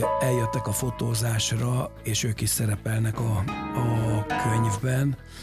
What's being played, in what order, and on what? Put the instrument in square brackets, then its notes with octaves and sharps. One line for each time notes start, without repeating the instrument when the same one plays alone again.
[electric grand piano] C#5 D#5 A5 B5
[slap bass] F#1 A2
[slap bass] C#2 F#2 [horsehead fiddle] D#4 A#4 [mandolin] G#4
[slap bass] G1 E2 G#2 [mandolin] A#3 B3